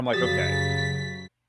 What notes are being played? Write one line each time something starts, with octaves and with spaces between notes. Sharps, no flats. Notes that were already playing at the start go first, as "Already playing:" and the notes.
F#2 C#3 F3 F#4 G4 A6 B6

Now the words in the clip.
I'm like, okay,